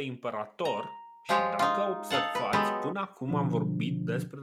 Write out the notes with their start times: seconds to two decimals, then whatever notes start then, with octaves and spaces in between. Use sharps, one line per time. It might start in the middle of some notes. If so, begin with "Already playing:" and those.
0.65 A#5
1.29 F3 G#3 F4 G4 G#4 C#5
1.59 D#4 F4
2.10 D#4 A4 F5 F#5 A5
2.35 B4
2.53 F#3 G#3 B3 G4 A4 B4
3.29 B2 D3 F3 D4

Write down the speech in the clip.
imperator și dacă observați, până acum am vorbit despre